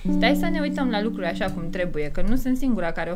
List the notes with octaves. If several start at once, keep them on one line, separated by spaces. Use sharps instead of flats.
F#3 D4